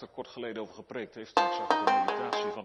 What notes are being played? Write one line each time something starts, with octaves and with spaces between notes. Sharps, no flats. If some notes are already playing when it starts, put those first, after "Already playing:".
F3
D#4
C4
G#3
G#3